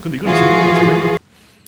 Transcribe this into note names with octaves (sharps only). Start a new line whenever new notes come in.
E3 F3 F4 F#4 G#4